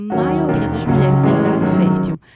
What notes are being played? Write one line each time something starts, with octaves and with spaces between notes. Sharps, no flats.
D#2 D#3 F#3 C#4 F#4
E1 D#2 D#3
C#2 C#3 F#3 C#4
A1 A2 E3 G#3 C#4
F#2 D#3 F#3